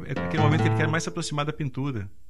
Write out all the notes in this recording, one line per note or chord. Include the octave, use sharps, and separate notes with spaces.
F2
A2
A#2
A2